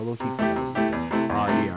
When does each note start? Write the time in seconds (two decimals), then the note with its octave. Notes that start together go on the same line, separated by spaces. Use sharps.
0.20 C3
0.39 A3 E4 G4
0.56 C3
0.75 A3 E4 G4
0.92 E2
1.11 C3 A3 E4
1.30 E2
1.47 C3 A3 E4